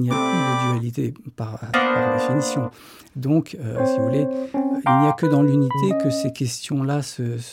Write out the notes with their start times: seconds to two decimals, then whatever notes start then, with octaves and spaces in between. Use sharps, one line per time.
0.11 C3 A3 C4 D5 G5 B5 D6
1.74 A#3 B3 D4 C5
3.77 C4 C5 C#5
4.54 C4 C#4
4.86 F5 G5 A#5 C6 D6
5.23 B4
5.71 C#3 B5
5.89 C#4 D#5